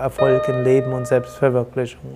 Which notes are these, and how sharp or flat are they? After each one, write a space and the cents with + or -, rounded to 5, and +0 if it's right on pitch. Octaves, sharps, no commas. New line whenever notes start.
A4 +0 D#5 -35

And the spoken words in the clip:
Erfolg in Leben und Selbstverwirklichung